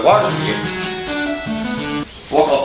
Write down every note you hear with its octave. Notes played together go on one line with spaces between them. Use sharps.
C2
D#3
G#3
F#3
F#4
D4
E5
A3
B3
D3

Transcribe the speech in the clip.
в Арзуге около